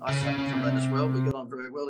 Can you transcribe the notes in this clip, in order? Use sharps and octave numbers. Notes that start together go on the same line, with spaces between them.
C#3
C#3
C#3
C3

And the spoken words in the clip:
I suffer from that as well. We got on very well.